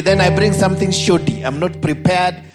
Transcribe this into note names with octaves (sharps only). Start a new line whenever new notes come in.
F2 D#3 G3 C7